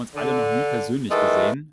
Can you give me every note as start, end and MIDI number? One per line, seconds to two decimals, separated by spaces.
0.15 0.87 50
1.10 1.50 51
1.10 1.50 52
1.10 1.50 56
1.10 1.50 57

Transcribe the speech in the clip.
uns alle noch nie persönlich gesehen.